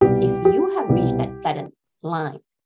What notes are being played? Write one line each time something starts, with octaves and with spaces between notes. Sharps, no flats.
C2 B2 G3 G4
G4
C2 B2 G3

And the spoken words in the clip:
if you have reached that flattened line,